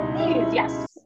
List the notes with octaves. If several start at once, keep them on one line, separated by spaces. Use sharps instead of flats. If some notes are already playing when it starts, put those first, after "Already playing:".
Already playing: C#2 B2 G3 D#4 E4
E4